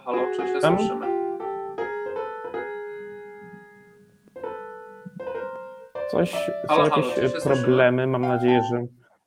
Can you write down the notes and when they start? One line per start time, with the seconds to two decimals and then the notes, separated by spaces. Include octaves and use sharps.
0.13 F#4 G#4
0.38 F#4 G#4
0.64 G4 A4
1.02 F4 G4
1.40 G4 A4
1.78 G#4 A#4
2.06 C5
2.16 A4 B4
2.44 B4
2.54 G#4 A#4
4.36 C5
4.43 A4 B4
5.20 C5
5.27 B4
5.35 A#4 C5
5.95 C5 D5
6.33 D5 E5
6.71 C#5 D#5
7.09 C5 D5
7.42 C5
7.47 B4 C#5
8.23 F5 G5
8.48 G5 A5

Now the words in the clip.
halo czy się słyszymy? Coś, halo, są jakieś halo, problemy, mam nadzieję, że